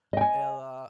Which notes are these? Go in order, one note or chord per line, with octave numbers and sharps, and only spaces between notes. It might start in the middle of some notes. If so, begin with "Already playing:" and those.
D#5 G5 G#5